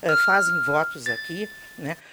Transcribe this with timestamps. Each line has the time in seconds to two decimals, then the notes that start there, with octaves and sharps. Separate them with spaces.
0.09 F6
1.06 A6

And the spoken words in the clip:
eh, fazem votos aqui, né?